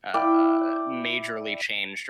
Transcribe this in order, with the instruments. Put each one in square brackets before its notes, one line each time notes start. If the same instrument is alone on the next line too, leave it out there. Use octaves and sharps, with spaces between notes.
[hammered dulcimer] E4 D5 G5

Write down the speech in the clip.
uh, majorly changed